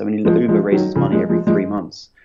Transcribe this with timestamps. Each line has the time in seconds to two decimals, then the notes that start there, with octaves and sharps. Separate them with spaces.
0.25 F3 G#3
0.48 F3 G#3
0.72 D#3 F#3
0.95 C#3 F3
1.12 F3 G#3
1.29 F3 G#3
1.47 F3 G#3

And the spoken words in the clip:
I mean, Uber raises money every three months.